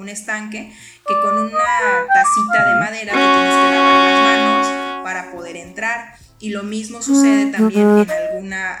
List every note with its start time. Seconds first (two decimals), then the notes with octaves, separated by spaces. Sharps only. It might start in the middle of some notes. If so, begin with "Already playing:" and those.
1.08 D5
1.54 D#5
1.67 B5
1.81 B4
2.10 G5
2.25 D6
2.50 F5
3.12 C#4 F#4
7.07 C#4
7.57 A3
7.74 G#3
8.09 D#5